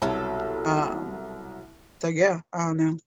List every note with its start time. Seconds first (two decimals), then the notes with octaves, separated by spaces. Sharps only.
0.02 C2 B2 F#3 A4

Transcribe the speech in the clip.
Um so yeah, I don't know.